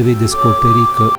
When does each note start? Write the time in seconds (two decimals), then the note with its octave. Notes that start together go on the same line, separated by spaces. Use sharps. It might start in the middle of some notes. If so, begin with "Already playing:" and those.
0.05 F#4 E6
0.30 A4 C#5 D6
0.56 F#4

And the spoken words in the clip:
vei descoperi că